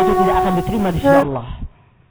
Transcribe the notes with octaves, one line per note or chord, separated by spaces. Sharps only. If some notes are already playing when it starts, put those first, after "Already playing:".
Already playing: F#4
C#4